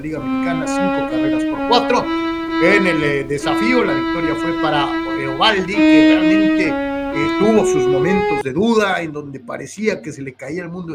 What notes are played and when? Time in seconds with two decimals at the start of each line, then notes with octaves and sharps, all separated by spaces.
0.18 C4
0.65 C#4
1.11 D#4
1.58 C#4
2.04 E4
2.50 E4
3.42 E4
3.89 E4
5.74 D#4
6.21 D#4
6.67 C#4
7.14 E4
7.60 F#4
8.06 G#4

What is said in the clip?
Liga Americana, cinco carreras por cuatro. En el eh, desafío, la victoria fue para Ovaldi, que realmente eh, tuvo sus momentos de duda en donde parecía que se le caía el mundo